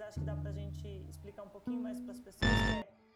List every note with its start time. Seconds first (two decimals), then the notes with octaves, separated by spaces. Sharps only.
0.16 E2 D3 D4
1.67 B3
2.42 G1 A2 A3 C4 A#5 A6